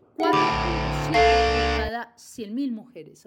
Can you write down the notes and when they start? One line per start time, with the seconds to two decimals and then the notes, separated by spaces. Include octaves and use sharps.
0.20 D#4 G4 G#4 F#5 B5
0.33 D2 A2 D6
0.52 A#1
1.14 C2 A#3 D4 A4 F5 A5 C#6
1.48 C#2